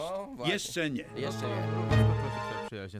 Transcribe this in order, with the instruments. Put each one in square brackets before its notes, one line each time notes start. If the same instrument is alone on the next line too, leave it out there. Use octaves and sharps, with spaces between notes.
[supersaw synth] A2 G#4
[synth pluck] C#2 A2 D#5 [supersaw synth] G#3 A#4 A5